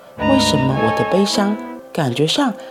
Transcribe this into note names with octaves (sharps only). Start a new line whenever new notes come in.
D2 G#2 B4 D#5 A#5
A4 C#5 D#5 G#5
B3 E4